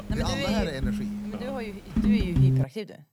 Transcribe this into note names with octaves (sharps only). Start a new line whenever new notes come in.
G#2
A2
G#2
G#3
F3
G#3
A3
G#3
F3
C3